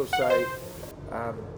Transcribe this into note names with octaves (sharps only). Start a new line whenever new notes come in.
F#5
F5
C5